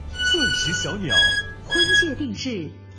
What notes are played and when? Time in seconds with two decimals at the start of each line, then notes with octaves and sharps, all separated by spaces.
0.17 F#6
1.12 G#6
1.74 G#6